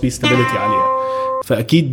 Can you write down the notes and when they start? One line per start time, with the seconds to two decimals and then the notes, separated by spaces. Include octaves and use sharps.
0.24 D4
0.33 C4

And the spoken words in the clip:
في stability عالية. فأكيد